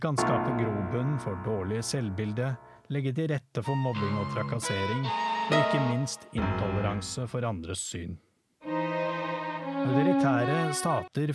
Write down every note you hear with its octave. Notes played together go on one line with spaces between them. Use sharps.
B1 A3 F4 F#4 C#6
A#5
C#2 C6
E4 B4
A3 G#4 A#5
A#4 D#5 E5
G#1 F#2
E3 D#4 C5
C#4
F#4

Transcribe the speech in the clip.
kan skape grobunn for dårlig selvbilde, legge til rette for mobbing og trakassering, og ikke minst intoleranse for andres syn. Autoritære stater